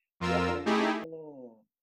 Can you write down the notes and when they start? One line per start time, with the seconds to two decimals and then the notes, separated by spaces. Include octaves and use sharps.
0.20 F2 F4 A#4 E6
0.66 A3 D#4 E4 G4 G#4